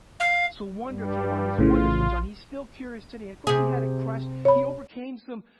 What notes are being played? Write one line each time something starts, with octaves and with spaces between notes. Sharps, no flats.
F5
G2 G3
A#1 A2 C#3 E3 F4
C3 G#4
C#5 B5